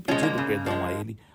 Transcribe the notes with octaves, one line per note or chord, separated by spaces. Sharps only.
F3 G#3 C#4
A#3
C#3
F3 G#3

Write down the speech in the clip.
pedido perdão a ele